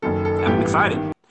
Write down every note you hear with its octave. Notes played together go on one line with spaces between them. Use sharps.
F#1 F#2 D#3 A4
A4
A4
A1 G2 E3 B3 G4
D#3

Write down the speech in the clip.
I'm excited.